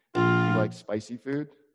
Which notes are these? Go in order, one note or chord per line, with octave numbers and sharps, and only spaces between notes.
A#1 F4